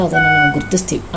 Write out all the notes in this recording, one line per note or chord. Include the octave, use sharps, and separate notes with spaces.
F#5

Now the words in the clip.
ಅದನ್ನು ನಾವು ಗುರುತಿಸ್ತೀವಿ.